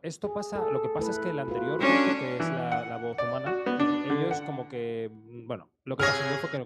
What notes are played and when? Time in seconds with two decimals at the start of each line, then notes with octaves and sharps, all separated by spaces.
0.24 G#4
0.55 A4
0.99 A3 E4 B4
1.48 F4 F#4 B4
1.81 C#4 D4
2.40 E3
2.72 F#5
3.18 D5
3.46 F#4
3.66 B3
3.80 D4
4.10 D3
4.31 F#5
5.99 C3 G#4 C#5 F6 A#6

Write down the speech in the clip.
esto pasa, lo que pasa es que el anterior corto, que es la, la voz humana, ellos como que, mm, bueno, lo que trascendió fue que